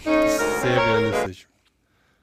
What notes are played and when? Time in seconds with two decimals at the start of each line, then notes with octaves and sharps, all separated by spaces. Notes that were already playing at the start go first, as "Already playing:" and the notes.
0.05 A3 C#4 D#4
0.38 D2 G#2 A#4
0.60 C4 C#4
0.75 A#4 C#5
0.93 A#4
1.11 D3 F#3 G#3 A#3 B4